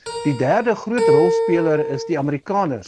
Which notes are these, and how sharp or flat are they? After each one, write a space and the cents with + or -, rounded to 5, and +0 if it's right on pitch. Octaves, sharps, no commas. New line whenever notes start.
A#4 +10
A#4 -40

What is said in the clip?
Die derde groot rolspeler is die Amerikaners.